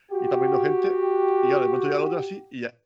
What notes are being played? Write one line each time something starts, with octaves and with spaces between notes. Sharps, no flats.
F#4 G4